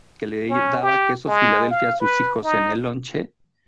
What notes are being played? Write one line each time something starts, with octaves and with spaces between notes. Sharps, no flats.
C#4
G4
G#3
F5
B4
D#4